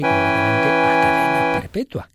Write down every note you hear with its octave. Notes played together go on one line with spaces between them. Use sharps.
E3 C#4 B4 G5 G#5